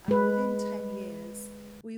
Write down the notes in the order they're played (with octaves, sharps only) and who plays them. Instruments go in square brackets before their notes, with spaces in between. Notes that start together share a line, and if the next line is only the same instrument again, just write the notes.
[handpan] G#3 B4